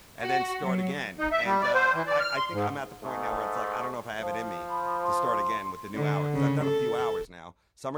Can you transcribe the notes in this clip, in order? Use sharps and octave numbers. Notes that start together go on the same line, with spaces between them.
F#4
F#3
D#4
E5
G3
D5
C5
E3
D5
F6
C6
G#2
G#2 A3
F3
B5
C6
D3
C#3
A4